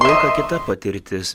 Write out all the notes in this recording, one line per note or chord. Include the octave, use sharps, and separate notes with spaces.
D#5 E5 C6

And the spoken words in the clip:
vaiką kita patirtis,